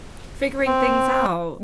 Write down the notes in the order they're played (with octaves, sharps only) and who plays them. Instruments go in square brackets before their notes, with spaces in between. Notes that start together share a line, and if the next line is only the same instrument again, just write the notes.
[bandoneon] C4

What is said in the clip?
Figuring things out.